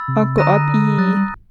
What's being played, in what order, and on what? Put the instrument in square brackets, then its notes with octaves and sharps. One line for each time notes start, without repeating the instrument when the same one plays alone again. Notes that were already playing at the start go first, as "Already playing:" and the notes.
Already playing: [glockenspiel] B5 E6 A6
[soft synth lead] C3
C#3
C3
[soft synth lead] D3 [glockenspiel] A#5 D#6 F#6 A#6 D#7
[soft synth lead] F#3 [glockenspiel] D#6 F#6 A6
[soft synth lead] G3